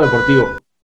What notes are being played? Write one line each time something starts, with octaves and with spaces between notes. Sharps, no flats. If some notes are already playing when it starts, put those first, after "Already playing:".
B4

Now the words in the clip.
deportivo?